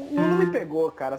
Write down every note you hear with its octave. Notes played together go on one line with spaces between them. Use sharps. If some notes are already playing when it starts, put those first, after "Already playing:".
F3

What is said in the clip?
Não, não, me pegou, cara.